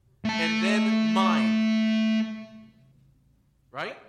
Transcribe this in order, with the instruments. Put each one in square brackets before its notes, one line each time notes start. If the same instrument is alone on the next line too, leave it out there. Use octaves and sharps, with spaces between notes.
[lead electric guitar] A3 A5